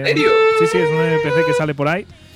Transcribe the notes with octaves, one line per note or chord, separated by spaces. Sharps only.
A4
A#4
B4